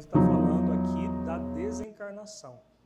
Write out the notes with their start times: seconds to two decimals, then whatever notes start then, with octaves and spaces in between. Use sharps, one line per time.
0.14 E2 F3 F#3 D#4